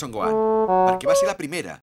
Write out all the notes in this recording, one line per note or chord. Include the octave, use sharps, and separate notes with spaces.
A3
F#3
C#5